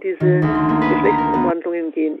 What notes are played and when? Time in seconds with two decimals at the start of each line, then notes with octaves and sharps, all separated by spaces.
0.20 D#3
0.42 D2
0.55 C6
0.69 A#3
0.82 B4
1.04 A#5
1.18 A#4
1.34 B3